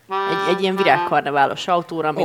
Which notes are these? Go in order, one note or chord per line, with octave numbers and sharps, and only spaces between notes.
G3
G3
F3